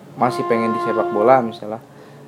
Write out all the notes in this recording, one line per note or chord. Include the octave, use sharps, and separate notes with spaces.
F4